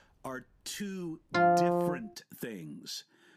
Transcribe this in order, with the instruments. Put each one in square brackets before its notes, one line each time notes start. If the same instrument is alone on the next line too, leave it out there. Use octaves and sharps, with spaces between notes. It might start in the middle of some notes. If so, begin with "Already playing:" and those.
[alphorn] F3 [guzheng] F4